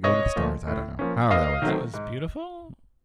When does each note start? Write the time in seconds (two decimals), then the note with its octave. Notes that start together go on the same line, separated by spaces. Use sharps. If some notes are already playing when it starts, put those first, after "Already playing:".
0.03 C2 C#5 D#5
0.36 A#2 F3 A3
0.67 A2
0.99 F3 A#3 C#4
1.30 D#2 D#5 F5
1.62 D#3 F#3 A3 C4
1.94 G#2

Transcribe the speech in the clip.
go into the stars. I don't know. However that works. That was beautiful.